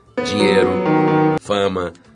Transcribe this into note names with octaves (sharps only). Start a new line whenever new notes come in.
B3
F#3
F#3
D#3
D#3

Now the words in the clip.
dinheiro, fama,